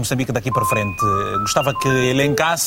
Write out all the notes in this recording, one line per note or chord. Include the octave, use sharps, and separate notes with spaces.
C6
D#7
D6
D#6
E6
F7
C6
G6
F7
A4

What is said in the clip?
Moçambique daqui para frente? Gostava que elencasse,